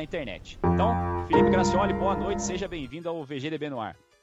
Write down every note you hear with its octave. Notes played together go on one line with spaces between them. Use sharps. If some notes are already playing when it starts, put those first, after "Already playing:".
F2
C#2 G2 F4 A#4 A#5